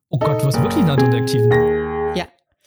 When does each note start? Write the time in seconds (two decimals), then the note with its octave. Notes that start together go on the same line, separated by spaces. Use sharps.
0.21 D#4 A4
0.54 F#1
0.98 C4 G#4
1.51 D#2 A#6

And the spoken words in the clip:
Oh Gott, du hast wirklich einen anderen Detektiven. Ja.